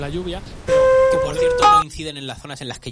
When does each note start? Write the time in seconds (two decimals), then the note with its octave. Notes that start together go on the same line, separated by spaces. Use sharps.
0.69 C5
1.36 B4
1.62 G#5 D#6